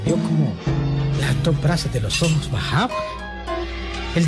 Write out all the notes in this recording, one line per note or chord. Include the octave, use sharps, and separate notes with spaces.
E3 G#3 A3
F#1 B1 C#3 E3
D#5 B5 C6
G#5
E4 F4 F#5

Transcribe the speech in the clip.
vio como Las dos brazas de los ojos bajaban. El